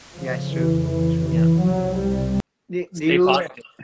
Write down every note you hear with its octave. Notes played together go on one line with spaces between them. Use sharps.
F2 C#3 F3
E3
E3
E3
C2 C3 F#3
G3